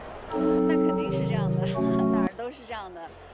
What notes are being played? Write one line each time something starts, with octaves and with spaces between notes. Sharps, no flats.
F#3 C4 D#4 A4
C3 D#3 F#3
F#3 A3 C#4 F#4